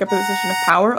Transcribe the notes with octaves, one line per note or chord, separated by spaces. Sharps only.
F#5 A#5